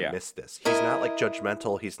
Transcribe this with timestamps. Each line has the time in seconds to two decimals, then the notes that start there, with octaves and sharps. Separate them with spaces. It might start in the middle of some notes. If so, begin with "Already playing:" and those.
0.65 E4 A#4 D#5